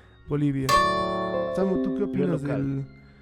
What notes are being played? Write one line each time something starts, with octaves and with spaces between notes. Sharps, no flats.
A2 F#3 D5 C#6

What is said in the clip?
Bolivia. Samu, ¿tú qué opinas del,